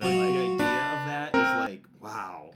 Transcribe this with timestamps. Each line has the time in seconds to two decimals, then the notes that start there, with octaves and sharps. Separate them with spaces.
0.01 F#3 F4 F#4
0.59 D4 B4
1.34 C4 A#4